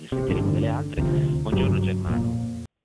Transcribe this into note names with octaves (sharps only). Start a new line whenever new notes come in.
C3
A1 G2 D3
D2 C3 F3
G2 C#3 F#3 G3
F2 A#2